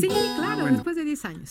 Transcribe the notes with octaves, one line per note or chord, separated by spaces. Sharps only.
B3 G#4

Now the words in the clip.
Sí, ah, claro, después de 10 años.